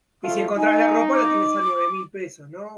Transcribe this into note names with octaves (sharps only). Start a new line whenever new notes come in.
F2 A3 F4
D#4 G#5
D6